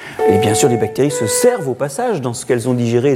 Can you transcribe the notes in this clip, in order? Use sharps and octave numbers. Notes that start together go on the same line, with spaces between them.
A4 F#5
B4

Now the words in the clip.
Et bien sûr, les bactéries se servent au passage dans ce qu'elles ont digéré et